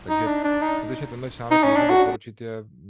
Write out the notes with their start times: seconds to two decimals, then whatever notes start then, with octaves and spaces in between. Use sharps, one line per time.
0.09 D#4
0.27 D4
0.44 D4
0.62 D#4
1.51 D#4
1.64 C#4
1.76 D4
1.90 F#4